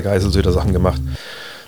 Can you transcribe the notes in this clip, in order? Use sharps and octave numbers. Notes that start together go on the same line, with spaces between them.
D2
C3
C3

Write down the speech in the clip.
Geiselsöder Sachen gemacht.